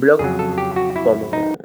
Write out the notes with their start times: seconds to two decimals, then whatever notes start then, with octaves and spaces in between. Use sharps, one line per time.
0.19 F2 C#3 F#3 G#4
0.39 A4
0.58 G4
0.76 F#4
0.96 E4
1.33 D#4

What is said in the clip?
blog, como